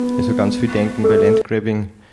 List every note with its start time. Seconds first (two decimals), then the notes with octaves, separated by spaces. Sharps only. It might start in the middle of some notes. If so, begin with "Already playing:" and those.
Already playing: B3
1.04 A3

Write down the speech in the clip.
also ganz viel Denken bei Landgrabbing